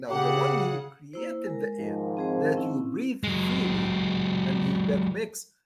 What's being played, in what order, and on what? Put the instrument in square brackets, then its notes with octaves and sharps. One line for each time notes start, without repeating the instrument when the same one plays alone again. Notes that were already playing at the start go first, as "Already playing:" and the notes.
[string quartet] C#3 [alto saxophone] G4 [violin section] F#5
[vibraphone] A#3 E4 C5
G#3 A#4
[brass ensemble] G#2 D#3 F3
[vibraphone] C4 G#4 C5
C4 C#4 E4
[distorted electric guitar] F#3 G#3